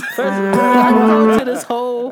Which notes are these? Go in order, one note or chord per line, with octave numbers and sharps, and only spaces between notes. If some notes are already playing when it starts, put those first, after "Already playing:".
G3
B3
A3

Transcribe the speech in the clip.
First, I go into this whole.